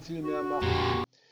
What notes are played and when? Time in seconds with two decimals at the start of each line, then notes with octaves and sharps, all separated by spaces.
0.23 F#4
0.62 F2 A#2 D3 G4